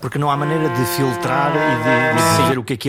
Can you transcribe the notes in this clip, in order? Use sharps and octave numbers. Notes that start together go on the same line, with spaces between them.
F3
E3
D#3
D#3
E3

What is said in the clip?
Porque não há maneira de filtrar e de, de, de ver o que é que